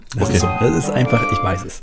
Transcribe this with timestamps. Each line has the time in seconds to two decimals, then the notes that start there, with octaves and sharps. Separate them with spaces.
0.20 F#3 A#3
0.39 F#5 G5 A5 C6 D#6
0.82 D3 D#3 F3 G3
1.05 F2 D4 F5 D6